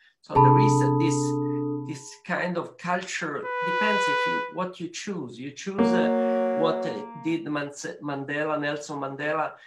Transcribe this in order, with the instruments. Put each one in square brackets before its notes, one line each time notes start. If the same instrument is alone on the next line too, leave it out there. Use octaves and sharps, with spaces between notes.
[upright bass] C3 [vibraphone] D4 A4 D#6 [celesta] G#4 A5 B5
[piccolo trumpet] B4
[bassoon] F#3 [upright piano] A#3